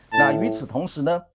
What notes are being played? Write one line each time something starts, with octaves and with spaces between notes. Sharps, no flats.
A2 A5